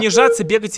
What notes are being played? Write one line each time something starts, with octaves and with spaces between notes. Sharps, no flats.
A#4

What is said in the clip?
унижаться, бегать